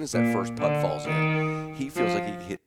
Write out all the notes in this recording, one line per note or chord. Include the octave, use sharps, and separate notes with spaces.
A#2
D3
D#3
F3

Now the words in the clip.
as that first putt falls in, he feels like he can hit